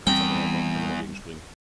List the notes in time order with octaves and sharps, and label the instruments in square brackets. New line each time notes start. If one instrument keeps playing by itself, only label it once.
[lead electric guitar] E2 [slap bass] G3 B3 C4 [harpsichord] G5